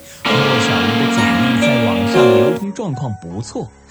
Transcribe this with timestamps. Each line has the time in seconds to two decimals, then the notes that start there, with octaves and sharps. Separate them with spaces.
0.26 G#2 D3 A#3 C#4
1.17 G#2 F#5 A#5
1.62 D4 D6
2.14 F#3 C4 D4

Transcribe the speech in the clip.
莫小鱼的简历在网上流通状况不错，